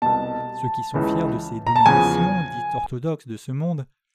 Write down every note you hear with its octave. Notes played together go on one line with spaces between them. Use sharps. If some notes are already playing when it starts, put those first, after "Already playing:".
C2 B2 A5
C#2 C#3 E3
A#5
A5
E2 C#3 F3 G#5